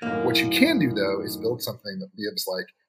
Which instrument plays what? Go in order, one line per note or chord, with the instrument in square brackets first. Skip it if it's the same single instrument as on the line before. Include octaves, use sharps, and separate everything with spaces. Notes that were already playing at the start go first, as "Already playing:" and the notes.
[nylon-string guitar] F#2 A2 D#3 [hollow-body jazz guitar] A#3